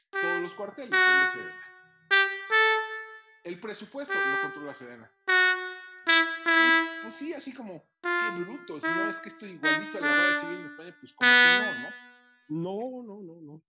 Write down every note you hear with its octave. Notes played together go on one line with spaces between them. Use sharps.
G4
F#4
G4
A4
G4
F#4
E4
E4
F4
E4
D#4
D4
B3